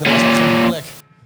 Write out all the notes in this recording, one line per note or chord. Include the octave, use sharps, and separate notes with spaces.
A#2 C#4